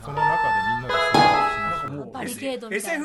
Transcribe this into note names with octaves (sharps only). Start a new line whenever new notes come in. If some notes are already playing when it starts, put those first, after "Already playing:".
A#4 A5
G#4 B4 E5
G2 G#4 G#5
G#4 E5